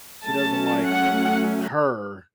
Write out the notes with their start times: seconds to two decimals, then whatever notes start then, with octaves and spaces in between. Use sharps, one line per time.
0.25 F#3 A3 C#4 A5
0.86 F#5